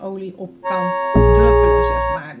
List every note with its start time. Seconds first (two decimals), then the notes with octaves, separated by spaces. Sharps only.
0.65 C#5 A#5
1.15 A#1 G#4